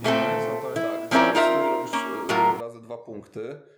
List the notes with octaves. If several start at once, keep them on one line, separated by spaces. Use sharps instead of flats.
A#2 A3 C4 A4
E4
F3 C4 C#4 E4 A#4 D5
D#4 F4 A#4 E5
A#3 C#4
A2 F#3 F4 A#4